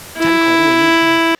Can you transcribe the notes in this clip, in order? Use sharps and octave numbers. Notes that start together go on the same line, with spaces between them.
E4